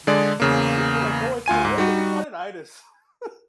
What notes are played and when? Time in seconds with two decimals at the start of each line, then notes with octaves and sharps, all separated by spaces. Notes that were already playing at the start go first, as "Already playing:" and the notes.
0.07 D3 G#3 G#4 D5
0.40 E2 C#3 A#3
1.46 D2 F4 G#5 D#7
1.65 G#2
1.78 G3 D#4 F#4